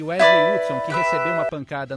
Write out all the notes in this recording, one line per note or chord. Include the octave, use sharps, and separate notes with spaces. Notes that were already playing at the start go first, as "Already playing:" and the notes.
E4 B4 D5
G4 B4 E5